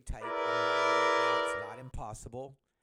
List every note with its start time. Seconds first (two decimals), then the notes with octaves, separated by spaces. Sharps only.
0.22 E4 G#4 A#4 B4 D5